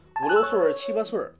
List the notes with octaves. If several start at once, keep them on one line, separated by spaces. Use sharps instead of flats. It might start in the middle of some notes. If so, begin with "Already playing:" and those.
A5
G#5
F#6
E6
C#5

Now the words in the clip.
五六岁、七八岁，